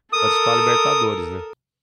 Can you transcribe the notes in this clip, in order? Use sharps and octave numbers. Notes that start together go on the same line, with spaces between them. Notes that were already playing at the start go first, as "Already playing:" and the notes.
A4 A#4 D#6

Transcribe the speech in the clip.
disputar a Libertadores, né?